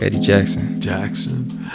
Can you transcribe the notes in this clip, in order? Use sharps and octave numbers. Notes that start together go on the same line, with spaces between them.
E3 G#3 B3 C4